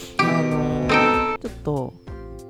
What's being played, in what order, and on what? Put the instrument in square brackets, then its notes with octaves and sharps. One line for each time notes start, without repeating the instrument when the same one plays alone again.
[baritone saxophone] B2 [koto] G4
[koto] C4 D#4 G5 [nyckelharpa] A4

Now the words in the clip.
はいあのーちょっと